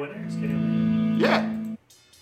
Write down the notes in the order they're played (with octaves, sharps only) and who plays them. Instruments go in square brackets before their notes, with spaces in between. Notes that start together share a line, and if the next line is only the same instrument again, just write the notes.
[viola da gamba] A2 E3 B3